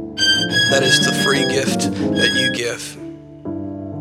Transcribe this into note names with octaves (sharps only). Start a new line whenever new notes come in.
G#2 G6
F3 A3 D4 F4
B2 G#6
G3 C4 F4 A4
D3 G#6
F#3 A#3
G3 G#6
C4 E4 G4 B4
A2
F#3 A#3
G2
D#3 G#3 C4 E4
G3 G#6
C4 D#4